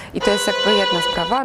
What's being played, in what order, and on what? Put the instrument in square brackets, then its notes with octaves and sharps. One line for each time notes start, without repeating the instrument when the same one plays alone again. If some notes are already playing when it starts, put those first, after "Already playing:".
[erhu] B4 [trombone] C5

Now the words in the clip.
I to jest jakby jedna sprawa.